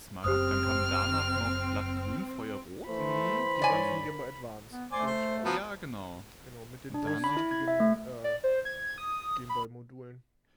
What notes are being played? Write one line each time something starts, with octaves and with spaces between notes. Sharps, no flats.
F#1 F#2 C4 C#4 G4 C5 D#6 F6
E3 A3 C5 B5
C#5 D5 G#5
A#4
B3
A3 C5 D5 G#5
C5
F3 F#3 B3
D4
G#6
B5
E4
G#6
E5
A3
D5
C5
G#6
D#6
B5